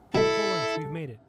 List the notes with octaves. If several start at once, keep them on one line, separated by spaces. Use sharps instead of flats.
B2 A3 E4 A4